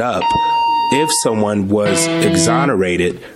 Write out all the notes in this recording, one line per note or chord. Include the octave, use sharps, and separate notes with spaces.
A#5
E3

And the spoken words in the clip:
up, if someone was exonerated